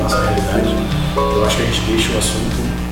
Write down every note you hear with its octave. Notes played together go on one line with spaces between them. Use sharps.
B4 C5 D#5 D#6 F6
G5
C2 G#3 E4 F#4 E5
D3
G#4 B4 C#5 B5 C#6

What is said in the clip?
nossa realidade, eu acho que a gente deixa o assunto